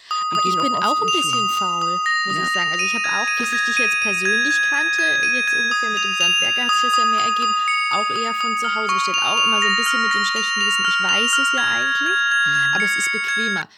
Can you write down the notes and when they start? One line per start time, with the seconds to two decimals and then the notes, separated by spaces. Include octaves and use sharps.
0.11 D#6
0.35 D#6
0.60 D#6
0.84 D#6
1.08 F7
1.33 D#6
1.57 D#6
1.82 D#6
2.06 A#6
2.30 D#6
2.54 F7
2.79 D#7
3.04 G#6
3.28 D#7
3.53 G#6
3.77 D#7
4.02 D#7
4.25 G#6
4.51 G#6
4.74 G#6
4.99 G#6
5.23 D#7
5.48 G#6
5.71 D#6
5.97 F7
6.21 F7
6.45 F7
6.69 D#6
6.94 D#6
7.18 D#6
7.43 D#6
7.68 C#7
7.92 D#6
8.16 D#6
8.41 D#6
8.64 F6
8.89 C#6
9.14 F7
9.37 F7
9.62 A#6
9.86 F6
10.11 A#6
10.36 F7
10.61 F7
10.85 F6
11.09 F7
11.33 F6
11.58 G#6
11.82 G#6
12.06 G#6
12.32 G#6
12.55 G#6
12.80 C#7
13.04 C#7
13.28 G#6